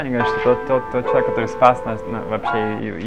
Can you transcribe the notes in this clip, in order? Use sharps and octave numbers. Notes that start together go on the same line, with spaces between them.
A4 F#5 A5 B5 D6 G6
A4 B4 C5 B5 C#6
F5 G5 G#5 B5 C#6 F6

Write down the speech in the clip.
Они говорят, что тот, тот, тот человек, который спас нас ну, вообще, и,